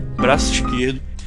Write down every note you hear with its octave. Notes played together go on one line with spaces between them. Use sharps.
A2 G3 C4 D6
D#6